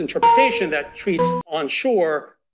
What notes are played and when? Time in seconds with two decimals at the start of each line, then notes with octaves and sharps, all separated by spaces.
0.23 A#4 A#5
1.18 F3 B3 B4 B5